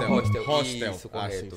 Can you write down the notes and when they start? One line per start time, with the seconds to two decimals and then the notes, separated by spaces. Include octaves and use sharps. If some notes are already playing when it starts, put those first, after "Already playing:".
Already playing: C#6
0.08 G3 A#3
0.24 G#2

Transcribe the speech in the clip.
um hostel. Hostel. Isso, Ah, correto.